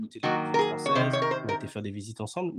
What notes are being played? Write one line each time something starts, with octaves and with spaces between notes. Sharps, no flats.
D#3 F#3 A#3 F#4
A#4
G#4
C#5
C3 D#3 C5
C#5
A#4
C5
A#4